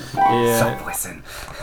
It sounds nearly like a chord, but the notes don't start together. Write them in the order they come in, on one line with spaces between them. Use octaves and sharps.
G5 B5 C#6 E6